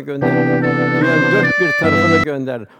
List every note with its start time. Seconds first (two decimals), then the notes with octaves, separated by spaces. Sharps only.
0.21 C3 E3 B3 D4 G4
0.62 A4
1.02 C5
1.43 D5
1.83 G2 E3 B3 E5